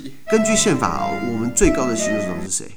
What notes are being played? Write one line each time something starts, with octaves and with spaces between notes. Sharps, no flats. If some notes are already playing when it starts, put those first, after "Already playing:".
G2 D3 G3 E5
F5
B2 F#3 A3 E5
D#5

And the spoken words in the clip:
根据宪法，我们最高的行政首长是谁？